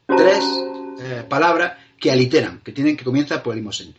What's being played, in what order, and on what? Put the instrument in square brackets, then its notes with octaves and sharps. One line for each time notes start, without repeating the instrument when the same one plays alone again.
[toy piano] C#4 F#4 G4 C5 A5 A#5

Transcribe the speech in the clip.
tres eh, palabras que aliteran, que tienen que comienzan por el mismo sonido.